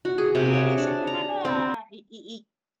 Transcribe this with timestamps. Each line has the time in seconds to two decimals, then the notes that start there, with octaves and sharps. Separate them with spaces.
0.05 F#4
0.18 G#4
0.35 C3
0.54 C#5
0.78 D4
1.07 A#5
1.45 C4